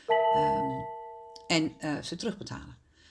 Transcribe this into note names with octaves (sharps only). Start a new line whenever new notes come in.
A#4 E5 A5 B6 F#7